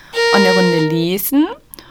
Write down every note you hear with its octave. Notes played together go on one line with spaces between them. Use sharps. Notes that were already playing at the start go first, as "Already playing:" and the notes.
A#4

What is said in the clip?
eine Runde lesen.